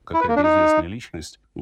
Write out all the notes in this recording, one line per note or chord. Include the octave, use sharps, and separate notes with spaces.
E4
B4
A#3
D4
D#4